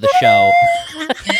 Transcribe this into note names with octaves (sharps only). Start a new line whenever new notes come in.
C#5
F#5
F5